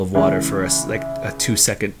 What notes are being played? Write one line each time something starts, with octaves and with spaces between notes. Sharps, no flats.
C#3 E3 G#3 C#4 E4